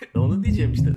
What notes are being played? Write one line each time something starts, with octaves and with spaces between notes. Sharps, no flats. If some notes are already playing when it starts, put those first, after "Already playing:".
G#2 B2 D#3 B3
G3
A1 E2 A#2 G#3
D1 A#2 B3 D4
D#1 C3 D#3 C4